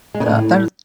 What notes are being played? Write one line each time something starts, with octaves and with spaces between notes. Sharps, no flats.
G#3
C#3
A2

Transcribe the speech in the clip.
呃，但是